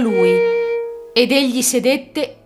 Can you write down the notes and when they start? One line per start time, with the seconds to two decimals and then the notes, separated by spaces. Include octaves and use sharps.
0.08 A#4